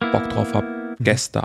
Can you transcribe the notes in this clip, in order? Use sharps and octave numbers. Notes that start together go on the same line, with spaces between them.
A#3 B3 E4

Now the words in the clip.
Bock drauf habe. Gäste